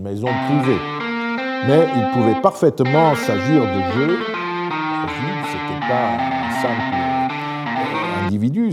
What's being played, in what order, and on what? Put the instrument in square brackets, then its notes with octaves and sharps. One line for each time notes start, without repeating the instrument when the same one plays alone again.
[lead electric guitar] C3
D3
A#3
C4
C4
A#3
A3
A#3
C4
A3
A#3
A#3
A3
F3
D#3
D3
D3
A#2
C3
C3
A#2
C3
A#2
C3
C3
D3
A#2
C3
D3
D#3
F3